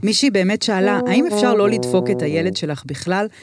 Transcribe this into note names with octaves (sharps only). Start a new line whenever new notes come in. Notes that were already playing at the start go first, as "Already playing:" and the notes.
B3
G#3
B2
B2
G2